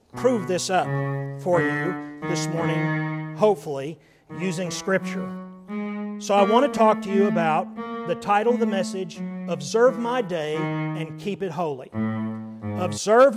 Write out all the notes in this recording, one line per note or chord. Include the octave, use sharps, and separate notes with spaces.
B2
C#3
D3
D#3
D#3
D#3
E3
F#3
G#3
A#3
A3
A3
A#3
A3
F#3
E3
D#3
A2
G#2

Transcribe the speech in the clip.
prove this up for you this morning, hopefully, using Scripture. So I want to talk to you about the title of the message Observe My Day and Keep It Holy. Observe